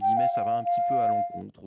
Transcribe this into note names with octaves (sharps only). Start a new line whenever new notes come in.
G5
F5
F5
F5